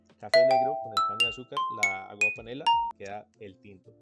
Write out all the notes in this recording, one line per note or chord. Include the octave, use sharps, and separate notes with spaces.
E5
G5
E6
F7
C6
C#7
D#7
A#5